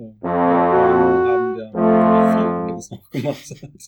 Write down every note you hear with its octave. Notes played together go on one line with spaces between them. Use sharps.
F2
F#4
F2 F3 A3